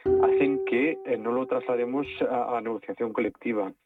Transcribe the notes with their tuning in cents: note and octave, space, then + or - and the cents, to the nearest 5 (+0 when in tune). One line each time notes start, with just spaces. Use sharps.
G4 -30